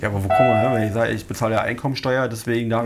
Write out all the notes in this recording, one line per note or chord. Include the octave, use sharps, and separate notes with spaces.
E5 F#5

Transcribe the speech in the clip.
Ja, aber wo kommen wir hin, wenn ich sage, ich bezahle ja Einkommensteuer, deswegen darf